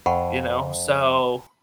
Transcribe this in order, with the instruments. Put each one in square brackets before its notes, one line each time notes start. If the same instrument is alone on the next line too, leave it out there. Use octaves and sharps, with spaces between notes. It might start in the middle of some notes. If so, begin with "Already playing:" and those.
[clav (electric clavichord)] F2 [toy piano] F#5 B5 C#6